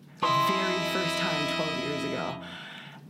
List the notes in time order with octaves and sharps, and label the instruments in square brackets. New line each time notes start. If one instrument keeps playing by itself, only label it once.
[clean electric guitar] F2 G#4 C6 [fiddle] E4 D#5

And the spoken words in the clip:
Very first time 12 years ago.